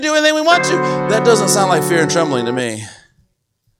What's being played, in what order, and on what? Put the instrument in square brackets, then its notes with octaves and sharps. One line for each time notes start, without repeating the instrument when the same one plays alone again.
[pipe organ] D3 F#3 [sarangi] B3 [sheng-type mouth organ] F#4 A4 [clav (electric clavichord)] C5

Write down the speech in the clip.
do anything we want to. That doesn't sound like fear and trembling to me.